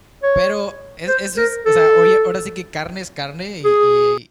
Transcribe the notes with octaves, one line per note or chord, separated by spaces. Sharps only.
C#5
C5
A#4
A4
G#4